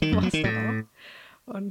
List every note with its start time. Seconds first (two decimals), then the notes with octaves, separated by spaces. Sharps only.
0.02 D#3
0.12 F#2
0.23 F#3
0.33 D#3
0.44 A2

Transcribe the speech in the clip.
so war es dann auch. Und